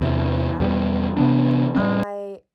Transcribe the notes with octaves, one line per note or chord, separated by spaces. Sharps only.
E2 C3 E3
E2 B2 G3
C3 E3 B3 D4
A2 G3 C4